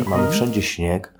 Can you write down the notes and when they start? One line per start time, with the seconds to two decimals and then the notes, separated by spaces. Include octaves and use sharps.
0.07 B5
0.13 D#5
0.19 A#4